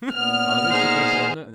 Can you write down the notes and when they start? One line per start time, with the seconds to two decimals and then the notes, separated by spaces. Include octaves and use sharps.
0.14 A#2 B3 F6
0.71 D#4 G#4 C5